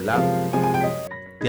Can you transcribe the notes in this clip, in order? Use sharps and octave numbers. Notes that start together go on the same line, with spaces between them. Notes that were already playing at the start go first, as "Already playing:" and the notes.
C3 F3 G#3 F5
C3 F3 G#3 G#5
G#5
G5
D#5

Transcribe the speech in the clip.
lado. Te